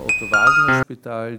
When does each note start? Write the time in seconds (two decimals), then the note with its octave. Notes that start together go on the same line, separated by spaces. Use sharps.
0.09 D#7
0.34 F6
0.47 D#6
0.68 C3